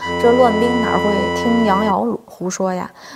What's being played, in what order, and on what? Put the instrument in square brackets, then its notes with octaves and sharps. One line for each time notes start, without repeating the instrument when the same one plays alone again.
[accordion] F2 B5